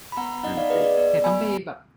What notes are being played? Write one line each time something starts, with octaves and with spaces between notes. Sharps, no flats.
B5
B3 F#5 A#5
D#4 D#5 F#5
D5 F5
G#4 B4 D#5
D5
B3 D5
B3 G#5 B5